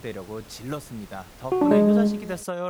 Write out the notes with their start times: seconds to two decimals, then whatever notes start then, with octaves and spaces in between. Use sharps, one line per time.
1.52 F#4
1.61 D4
1.71 G#3